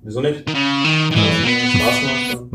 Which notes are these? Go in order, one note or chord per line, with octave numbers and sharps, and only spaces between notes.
D#3
C#3
D#3
D#3
E3
A#3
B3